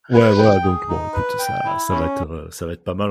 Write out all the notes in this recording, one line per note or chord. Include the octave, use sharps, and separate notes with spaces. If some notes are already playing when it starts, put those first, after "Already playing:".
B4
G5
G#4
D#4
B4
G5
E4
C#4